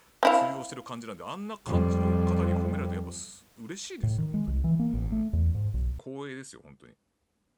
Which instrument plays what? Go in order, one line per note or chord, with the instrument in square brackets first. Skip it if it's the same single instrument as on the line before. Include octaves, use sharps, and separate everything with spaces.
[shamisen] C4 E4 F5
[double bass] F2 G3
[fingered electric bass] A2
D#3
G#3
C2
E3
A#3
A1
A3
E2
G#2
B1